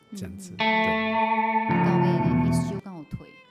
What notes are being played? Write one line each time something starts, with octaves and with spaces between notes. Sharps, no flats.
A3
C#3 F3 A#5
E2 B2